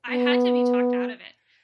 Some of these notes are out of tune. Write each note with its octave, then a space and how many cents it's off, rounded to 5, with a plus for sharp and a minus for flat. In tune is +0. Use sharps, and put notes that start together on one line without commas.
B3 -5